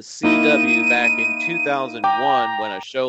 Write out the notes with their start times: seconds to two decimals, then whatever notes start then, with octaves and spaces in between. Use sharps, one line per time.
0.23 A#3 D#4 E4 D#7
2.04 G5 A#5 D6